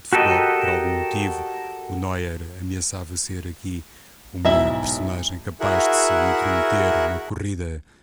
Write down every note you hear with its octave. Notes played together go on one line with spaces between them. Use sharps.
F#4 G4 A4 A#4 D#5
B1 G#2 E4 E5 A#5
E4 F#4 G#4 A#4 E5 F#5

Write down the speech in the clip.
de Futebol, por algum motivo o Neuer ameaçava ser aqui uma personagem capaz de se intrometer na corrida